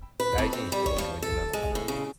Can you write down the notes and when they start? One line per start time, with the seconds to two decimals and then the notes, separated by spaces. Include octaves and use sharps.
0.20 B4
0.38 F2
0.53 C4
0.72 G3
0.86 C#5
0.98 F3
1.22 A4
1.53 G#3
1.75 A2
1.88 C#3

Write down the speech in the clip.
大事にしてる思い出なのかなっ